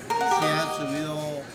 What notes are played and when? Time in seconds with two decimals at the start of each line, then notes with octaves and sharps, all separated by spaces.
0.10 A#4
0.21 F#5
0.31 G4
0.42 D#5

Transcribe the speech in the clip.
sí han subido